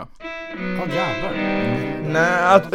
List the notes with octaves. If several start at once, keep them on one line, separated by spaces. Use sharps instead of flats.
E4
F#3 B3
E4 C5
D#3 G3 B3
A#3 B4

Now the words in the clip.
jag Ja jävlar. Mm. Den- den- nej att